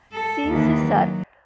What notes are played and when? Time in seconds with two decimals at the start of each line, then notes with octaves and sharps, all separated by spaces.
0.12 A4
0.48 D#2 E3
0.83 F#3